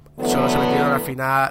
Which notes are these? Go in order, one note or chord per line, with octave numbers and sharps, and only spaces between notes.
D3 E3 F#3 A3 B3